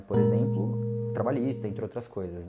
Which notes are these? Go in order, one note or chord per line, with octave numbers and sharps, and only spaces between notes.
A#2 G#3 A#4